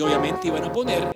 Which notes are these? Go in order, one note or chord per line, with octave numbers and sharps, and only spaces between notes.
D#2 C#3 F3 G#4
F#4
F#4
D#2 C#3 F3
D#2 C#3 F3